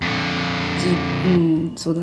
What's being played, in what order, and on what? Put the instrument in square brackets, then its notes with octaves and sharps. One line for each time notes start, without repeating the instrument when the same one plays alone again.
[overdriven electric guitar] F2 D3